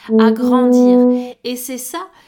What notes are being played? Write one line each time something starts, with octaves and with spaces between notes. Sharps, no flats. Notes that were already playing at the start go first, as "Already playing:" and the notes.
A3
B3